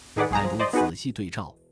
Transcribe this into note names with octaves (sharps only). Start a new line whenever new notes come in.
A2 D#3 G#4 B4 D5 F#5
B1 G#4 A#5
F3
C5 D5 D#5
B3 D#4 F#4 G#4 B4